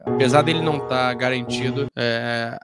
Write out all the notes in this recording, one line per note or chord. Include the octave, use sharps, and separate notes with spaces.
B2 G#4
G#4
A#4
B2